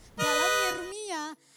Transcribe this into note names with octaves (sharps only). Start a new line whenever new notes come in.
B4 D#5